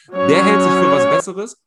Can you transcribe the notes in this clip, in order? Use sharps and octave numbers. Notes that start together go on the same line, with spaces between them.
F#3 C#4 C#5